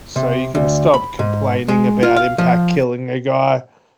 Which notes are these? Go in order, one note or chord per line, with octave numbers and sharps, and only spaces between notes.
C3
D2
B5
G#2
G#3
F4
F5
F3